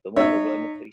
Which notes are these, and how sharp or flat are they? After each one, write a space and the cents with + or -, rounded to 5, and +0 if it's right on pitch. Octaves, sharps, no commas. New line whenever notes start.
D#4 -30 C#5 +0 E5 +0